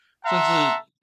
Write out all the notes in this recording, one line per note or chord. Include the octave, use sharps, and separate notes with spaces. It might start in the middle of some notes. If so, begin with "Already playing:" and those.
E5 F#5 A5 A#5 C6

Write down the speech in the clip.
甚至